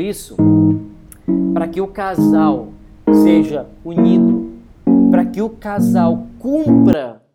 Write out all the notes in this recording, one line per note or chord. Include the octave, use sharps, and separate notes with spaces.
G#2 E3 G#3 D#4
F#3 C#4 E4
D#3 G#3 D#4
G#3 D#4 A#4
F#3 A#3 E4
F#3 A#3 C#4 F#4
A#2 F#3 A#3
A#2 A#3 C#4 E4